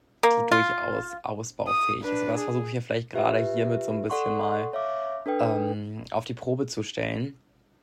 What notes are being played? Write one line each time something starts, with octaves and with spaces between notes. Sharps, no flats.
A#3
F4
D#6
D4 B4
G#4
F4 G4 B4 E5
A4 D5 F#5 C6 C#6
C#5 E5 F5 D6
D4 A4 B4 G5